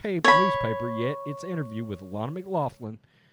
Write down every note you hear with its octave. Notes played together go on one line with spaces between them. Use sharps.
C#5 B5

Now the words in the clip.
newspaper, yet its interview with Lana McLaughlin